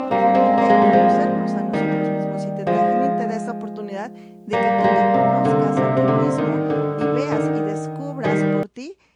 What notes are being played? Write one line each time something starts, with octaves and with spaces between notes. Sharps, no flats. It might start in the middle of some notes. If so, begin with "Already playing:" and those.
Already playing: C4 D4
G3 A#3
G#3 C4
A#3
G#3
G3
F3 G#3
D#3 G3
F3 G#3
G3 A#3
G#3
G3 A#3
C3
D3
C3
C3
D3
D#3
D3
D3
D#3
D#3 G3